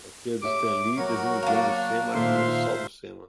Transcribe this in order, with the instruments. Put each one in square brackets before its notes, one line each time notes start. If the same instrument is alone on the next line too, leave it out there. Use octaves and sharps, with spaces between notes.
[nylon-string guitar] G4 C#5 E5 [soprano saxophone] D6
[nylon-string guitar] F#3 B3 [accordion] F#4 A#4 [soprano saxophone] C#5
[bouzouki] A#3 D4
[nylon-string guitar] A#2 D#3 A4 [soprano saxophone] C5 [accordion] E5 F5 C6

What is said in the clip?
Roteiro do Stan Lee, desenho do John Buscema, arte final do Sol Buscema.